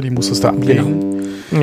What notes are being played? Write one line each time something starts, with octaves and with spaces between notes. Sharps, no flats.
F2
G2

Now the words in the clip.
Die musstest du ablegen. Genau.